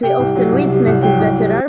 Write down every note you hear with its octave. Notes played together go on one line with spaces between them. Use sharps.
C3 G5
C2
F#3
C2
C3
C2
F#3 G5
C2
C3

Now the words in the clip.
we often witness is that there are